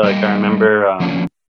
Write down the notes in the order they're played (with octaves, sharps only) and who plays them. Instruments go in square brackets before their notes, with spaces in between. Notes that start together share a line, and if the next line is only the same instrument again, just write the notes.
[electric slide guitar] G3 A3 A#3 C#5 D#5
F3 A#3 C#4 D4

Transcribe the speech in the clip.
Like I remember, um,